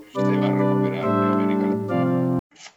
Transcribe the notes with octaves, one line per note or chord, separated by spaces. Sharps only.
C3 G3 D4 B4 D5
B4 D5
A2 G3 D4 C5 E5
C3 F3 C4 D5 F5